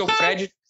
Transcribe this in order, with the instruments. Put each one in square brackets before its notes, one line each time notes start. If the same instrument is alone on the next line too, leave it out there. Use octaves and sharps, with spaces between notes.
[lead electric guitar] A4